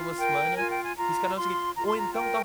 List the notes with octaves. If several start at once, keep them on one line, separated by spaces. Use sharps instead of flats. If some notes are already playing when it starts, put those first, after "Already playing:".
Already playing: F4
A#4 G5
F4 G#5
G5
G#5
F4 A#5
F4 C6
F4 A#5
C6
A#5
A#4 G5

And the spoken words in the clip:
uma semana e se calhar não sei o quê. Ou então está a